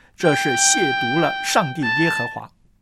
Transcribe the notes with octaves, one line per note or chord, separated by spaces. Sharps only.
G5
A5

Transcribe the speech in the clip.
这是亵渎了上帝耶和华。